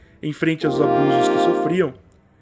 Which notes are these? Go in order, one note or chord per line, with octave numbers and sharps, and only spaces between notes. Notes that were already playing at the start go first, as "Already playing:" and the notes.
F3 A#3 C4 D#4 F4 G4